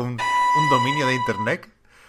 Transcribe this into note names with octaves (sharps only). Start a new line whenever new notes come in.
B5